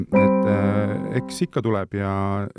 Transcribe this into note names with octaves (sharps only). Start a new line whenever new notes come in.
G3 C4 B5 D7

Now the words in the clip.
et eks ikka tuleb ja